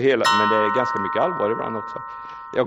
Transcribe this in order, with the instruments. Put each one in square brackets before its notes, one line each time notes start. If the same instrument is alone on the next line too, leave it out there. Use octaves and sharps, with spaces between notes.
[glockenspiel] A#5 C6 D6 E6 F#6 A#6